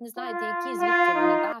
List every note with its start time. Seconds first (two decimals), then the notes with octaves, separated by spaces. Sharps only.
0.17 F4
0.80 F4
1.15 D#4